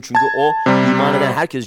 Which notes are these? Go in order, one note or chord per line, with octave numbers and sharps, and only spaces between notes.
A5 G#6
C3 G3